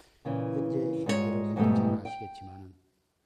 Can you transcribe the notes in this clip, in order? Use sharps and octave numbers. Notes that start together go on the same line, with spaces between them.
A#2 C#3 E3
G#2 G3 G#3 F4 F#4 C#5
F2 G#2 B2 E3 G3 A3
G5